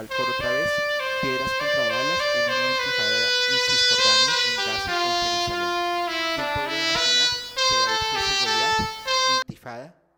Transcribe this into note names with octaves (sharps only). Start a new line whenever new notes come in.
C5
D5
C5
D5
C5
D5
C5
B4
B4
C5
B4
G4
F4
F4
E4
D4
E4
B4
C5
A4
G4
A4
C5